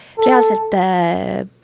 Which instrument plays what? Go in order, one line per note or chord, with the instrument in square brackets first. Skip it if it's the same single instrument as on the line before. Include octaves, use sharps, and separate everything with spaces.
[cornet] A4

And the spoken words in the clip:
reaalselt äh,